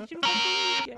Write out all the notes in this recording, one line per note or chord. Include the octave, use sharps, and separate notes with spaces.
C#4 A#4